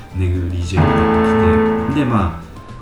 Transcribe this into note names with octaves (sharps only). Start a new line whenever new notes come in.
A1 E2 A3